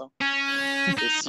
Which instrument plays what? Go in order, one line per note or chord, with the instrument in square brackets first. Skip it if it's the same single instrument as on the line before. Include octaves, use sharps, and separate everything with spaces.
[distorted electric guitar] C#4
D#4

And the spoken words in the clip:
hein. Et si...